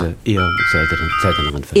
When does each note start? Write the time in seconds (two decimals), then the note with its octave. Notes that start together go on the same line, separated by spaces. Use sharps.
0.37 E6 F6 D7
0.58 F6 G6 B6 C7
0.77 G6
1.09 D#6 F6 G6 D7
1.32 G7